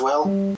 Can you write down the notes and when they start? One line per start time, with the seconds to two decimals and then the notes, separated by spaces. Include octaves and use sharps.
0.25 G3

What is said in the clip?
well,